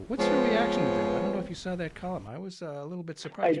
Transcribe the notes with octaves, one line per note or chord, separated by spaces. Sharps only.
F3 G#3 B3 C4 B4 C#5